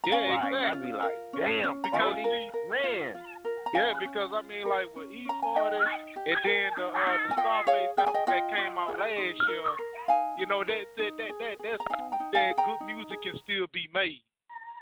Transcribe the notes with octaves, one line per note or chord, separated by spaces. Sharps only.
A#5
C#4 F5 G#5
C#4
F4
A#4
C#4
C#4
A#5
F4 F5 G#5
A#4
A#4
F4
F4
A#4
A#5
C#4 F5 G#5
C#4
F4
A#4
C#4
C#4 A#5
G#5
D#4 D#5 G5
D#4
G4
A#4
D#4
D#4
G#5
F4 D#5 G5
G#4 C#5 F5
G#4 G5
G#5
D#5 G5
F4 D#5 G5
F4
G#4
D#4
A#4
A#4
D#4 F5 G#5
D#4
A#4
D#4
G#4
G#4
A#5
D#4 F5 G#5
G5 A#5
D#4
F5 G#5
G#4
G5 A#5
D#4
G#4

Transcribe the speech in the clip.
Yeah, like, I'd be like, damn, Because Cody, see- man. Yeah. Because I mean, like with E forty, and then the uh the Scarface album that came out last year. You know that that that, that that's proof that good music can still be made.